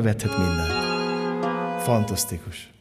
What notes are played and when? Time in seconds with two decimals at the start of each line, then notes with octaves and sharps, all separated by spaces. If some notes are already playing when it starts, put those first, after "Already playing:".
0.24 C#4 G#4 G#5 F6
0.69 F3 B3 F#4 G#4 D#5
1.43 A#3 B4